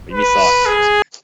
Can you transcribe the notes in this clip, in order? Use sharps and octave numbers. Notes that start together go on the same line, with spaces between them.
B4
G#4